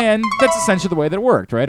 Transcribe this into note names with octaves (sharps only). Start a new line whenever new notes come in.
C6
C#6
E5
B5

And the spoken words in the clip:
and that's essentially the way that it worked, right?